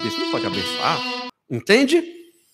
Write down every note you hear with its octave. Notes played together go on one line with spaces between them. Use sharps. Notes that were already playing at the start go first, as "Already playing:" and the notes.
Already playing: E4
B3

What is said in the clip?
desse, não pode abençoar. Entende?